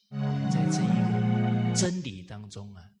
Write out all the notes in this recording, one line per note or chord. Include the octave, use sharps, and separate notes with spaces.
C#3 G#3 F#5
C3 D#3 F#3 F#5
A#2 F3 G#3